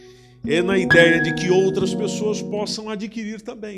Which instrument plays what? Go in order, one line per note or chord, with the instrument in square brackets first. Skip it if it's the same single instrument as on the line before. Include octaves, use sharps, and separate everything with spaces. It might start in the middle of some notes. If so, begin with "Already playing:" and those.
[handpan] A#3
B3
[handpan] D#3 A#3 [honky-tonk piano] G#6
[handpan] F#3 A#3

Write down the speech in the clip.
é na ideia de que outras pessoas possam adquirir também.